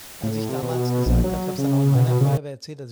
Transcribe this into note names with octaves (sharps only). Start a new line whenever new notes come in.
A2
C3
B2
A#1
F#3
C#3
B2
C#3